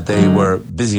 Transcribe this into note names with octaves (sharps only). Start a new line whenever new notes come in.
D3 F#3 G#3 D#4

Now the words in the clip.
they were busy